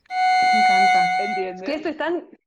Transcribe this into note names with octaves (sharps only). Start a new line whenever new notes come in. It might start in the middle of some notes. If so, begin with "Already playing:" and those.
F#5 C7